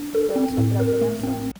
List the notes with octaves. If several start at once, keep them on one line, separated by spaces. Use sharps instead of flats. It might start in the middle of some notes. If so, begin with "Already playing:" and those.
Already playing: D4
A4
C4
A2
A#4
A3
C4